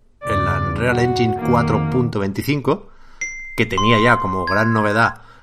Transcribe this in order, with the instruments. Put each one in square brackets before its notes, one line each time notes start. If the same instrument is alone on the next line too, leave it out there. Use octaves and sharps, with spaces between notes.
[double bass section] E2 G2 C#3 [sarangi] D5
[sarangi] F#4
[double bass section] F2 D#3 [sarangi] A#3
[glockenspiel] C7
C6
G#6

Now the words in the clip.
el Unreal Engine 4.25, que tenía ya como gran novedad